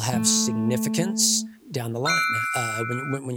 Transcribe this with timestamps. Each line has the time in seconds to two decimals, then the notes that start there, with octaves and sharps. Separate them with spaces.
0.13 A3
2.06 E6 F#6 C7 D7